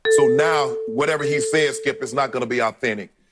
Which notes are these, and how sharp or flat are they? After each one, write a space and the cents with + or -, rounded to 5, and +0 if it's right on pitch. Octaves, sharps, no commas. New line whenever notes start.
A4 +10
A4 +10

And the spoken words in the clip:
So now, whatever he says, Skip, is not going to be authentic.